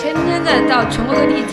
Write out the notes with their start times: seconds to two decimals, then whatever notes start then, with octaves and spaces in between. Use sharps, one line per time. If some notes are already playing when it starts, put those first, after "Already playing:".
Already playing: A#4
0.15 C#2
0.47 C#3 G#3 B3 D#4
0.79 C#2
1.11 C#3 G#3 B3 D#4